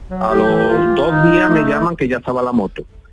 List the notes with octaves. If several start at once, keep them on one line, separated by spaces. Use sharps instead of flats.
F#3
G4
E3
F4
D#4
A3